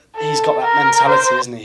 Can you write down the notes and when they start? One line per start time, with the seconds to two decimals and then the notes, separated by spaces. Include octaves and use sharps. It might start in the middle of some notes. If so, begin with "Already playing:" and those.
0.16 A4
0.62 A#4
1.08 C5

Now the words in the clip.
he's got that mentality, isn't he?